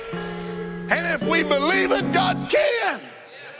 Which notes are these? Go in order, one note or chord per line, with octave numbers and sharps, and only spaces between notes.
F3 G#4
F#3 G4 A4 D5
C#4
C#3 F#3 A3 B3 C#4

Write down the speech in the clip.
And if we believe it, God can.